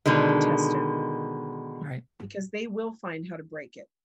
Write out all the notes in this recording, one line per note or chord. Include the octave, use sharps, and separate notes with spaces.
B2 D3 D#3 G#3